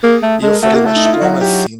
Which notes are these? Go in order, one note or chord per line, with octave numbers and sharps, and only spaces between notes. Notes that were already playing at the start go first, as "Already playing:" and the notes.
A#3 G#4
A3
G#3 A4
A#4
A3 F#4
A#3 E4
A3
D#4
E4
F4
F#3 F#4
G4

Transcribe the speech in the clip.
E eu falei, mas como assim?